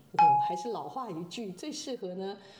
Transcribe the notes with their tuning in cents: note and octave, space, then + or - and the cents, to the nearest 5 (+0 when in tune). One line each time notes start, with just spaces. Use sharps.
G#5 +10